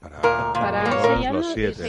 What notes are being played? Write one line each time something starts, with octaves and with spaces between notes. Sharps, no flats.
A#2 A#4
A#2
A#3
C#5
A#4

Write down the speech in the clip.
Para, Para uno, sellando los siete, ¿no?